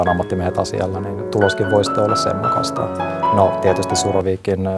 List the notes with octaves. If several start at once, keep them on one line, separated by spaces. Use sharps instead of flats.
G#2 G#6
F#3
G#2
B3
G#2
F#3
A3 F#6
C#3 F#6
E2 E6
E3 E6
A3
E6
C#3
F#2 D#6
E3 G#5
F#2 B5
A3 G#5
F#2 G#5
E3 F#5